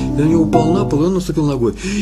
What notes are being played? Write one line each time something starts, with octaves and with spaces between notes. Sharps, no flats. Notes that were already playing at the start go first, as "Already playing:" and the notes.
Already playing: C2
D4
G#2
B2 F5
B2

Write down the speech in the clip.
и на него упал на пол, и он наступил ногой.